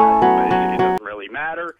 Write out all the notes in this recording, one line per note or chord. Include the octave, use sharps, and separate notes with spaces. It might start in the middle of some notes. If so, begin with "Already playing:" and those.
Already playing: A3 C#4 E4
F#3 B3
F#3
F#3